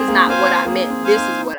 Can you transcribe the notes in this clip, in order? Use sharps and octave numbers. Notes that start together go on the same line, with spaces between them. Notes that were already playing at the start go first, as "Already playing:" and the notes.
Already playing: C4 G#4
A#3
C4 C5 F5 G#5
A#3 G#4
C4
C5 F5 G#5
D#4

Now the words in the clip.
is not what I meant. This is what